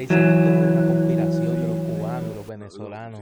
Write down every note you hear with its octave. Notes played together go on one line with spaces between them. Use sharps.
E3 F#3